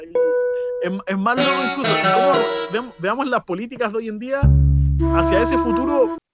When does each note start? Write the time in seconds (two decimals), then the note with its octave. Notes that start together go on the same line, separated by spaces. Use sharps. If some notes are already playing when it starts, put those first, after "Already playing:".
0.15 B4
1.37 F#3 C#4
1.84 D#3 A3
2.03 F#3
2.33 E4 A#4
4.43 C#2
5.00 E4